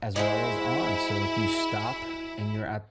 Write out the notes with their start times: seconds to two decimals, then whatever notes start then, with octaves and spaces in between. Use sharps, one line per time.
0.16 G#3 E4 F#4 C5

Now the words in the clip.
as well as on. So if you stop and you're at